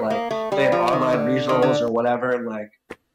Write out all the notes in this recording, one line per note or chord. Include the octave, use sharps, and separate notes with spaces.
A#3
A3
G3
F3
D#3
D3
D#3
D3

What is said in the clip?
Like, they had online regionals or whatever, and like,